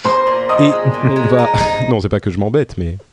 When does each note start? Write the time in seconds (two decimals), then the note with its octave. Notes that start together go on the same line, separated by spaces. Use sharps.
0.05 A#4 C5 C6
0.27 A#2
0.49 A#2 D#5 D#6
0.72 G#3
0.94 A#2
1.16 G#3
1.39 D#4
1.60 D#4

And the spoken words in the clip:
Et on va. Non, c'est pas que je m'embête, mais